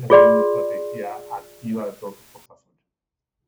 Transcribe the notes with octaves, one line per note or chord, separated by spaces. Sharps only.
F4 G#4 D5 C6